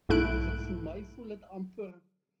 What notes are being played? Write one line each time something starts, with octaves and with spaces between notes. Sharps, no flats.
B1 G#2 A3 E4 F#6 D7